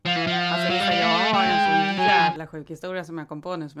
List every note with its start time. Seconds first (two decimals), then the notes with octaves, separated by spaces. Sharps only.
0.06 F3 F5
0.16 E3
0.22 E5
0.27 F3 F#5
0.38 F5
0.54 E5
0.70 F#3 F5
0.80 G3
0.91 G3
1.01 A3
1.33 A3 G5
1.49 G#3
1.65 G3
1.97 F#3 G#5
2.08 G3
2.18 F3